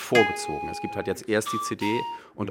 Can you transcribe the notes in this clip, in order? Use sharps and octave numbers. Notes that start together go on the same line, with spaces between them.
G#4 G#5
D6
A#5